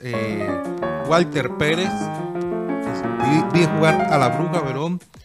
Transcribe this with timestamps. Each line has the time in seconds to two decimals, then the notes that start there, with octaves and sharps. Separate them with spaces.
0.13 G#2 C#5
0.30 F3
0.40 D#5
0.48 C#4 D5
0.65 F3
0.82 D#2 C#5
0.99 D#2
1.16 D3
1.34 F#3
1.50 G3
1.68 A1
1.84 G#2 G5
2.01 D#3
2.18 F3
2.35 F3
2.51 A3
2.69 C#4
2.86 B1
3.03 A#2
3.19 B1 G#5
3.37 G3
3.54 D#3
3.71 G#2
3.88 F#3 G5
3.99 F5
4.04 F#3
4.11 F5
4.21 D#3
4.39 D#3
4.56 D#3